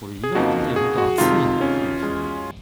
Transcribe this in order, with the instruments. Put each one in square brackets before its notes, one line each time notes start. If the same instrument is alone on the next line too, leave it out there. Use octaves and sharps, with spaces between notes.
[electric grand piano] G#4
[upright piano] F2 C#3 F3 A#3 D#4 [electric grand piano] F#4
[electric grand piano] G#4
F#4
[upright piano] F2 C3 D#3 G#3 [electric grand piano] F4
[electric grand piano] C#4
[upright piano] G#3